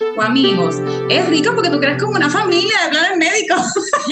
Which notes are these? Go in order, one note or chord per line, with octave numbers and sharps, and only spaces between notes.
B3 A4
C3
D4 G4
F3
B3 A4
C3
D4 A4
F3
B3 G4
C3
D4
F3
G4